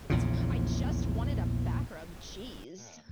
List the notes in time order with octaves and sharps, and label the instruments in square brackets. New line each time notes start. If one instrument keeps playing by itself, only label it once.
[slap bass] A#1 E2 A#2 C#3